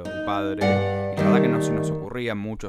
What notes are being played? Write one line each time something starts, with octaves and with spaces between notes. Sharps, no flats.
D#4
G2 D5 F5 F#5
D#3 G3 A3 A#3